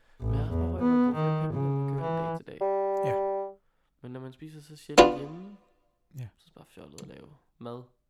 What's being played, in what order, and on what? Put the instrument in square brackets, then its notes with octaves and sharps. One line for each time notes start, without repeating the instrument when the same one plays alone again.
[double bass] A1
E2
B3
D#3
C#3
E3
[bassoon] G3
[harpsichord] B3 D4 F4